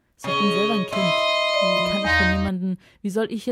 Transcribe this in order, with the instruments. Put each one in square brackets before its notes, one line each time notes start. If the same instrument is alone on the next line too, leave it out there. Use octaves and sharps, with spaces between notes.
[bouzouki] C#3 [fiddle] C#5 D#5
[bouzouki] E4 [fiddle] D#5 [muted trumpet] C6
[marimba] D5
[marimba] E2 F5 C6 [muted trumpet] D#4